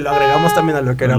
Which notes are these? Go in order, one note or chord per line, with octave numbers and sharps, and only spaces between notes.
G#4